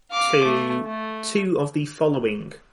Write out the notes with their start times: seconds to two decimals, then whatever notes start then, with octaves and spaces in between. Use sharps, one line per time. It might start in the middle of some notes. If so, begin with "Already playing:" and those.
0.12 F5 D6
0.45 A3
0.87 A3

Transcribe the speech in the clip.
to two of the following: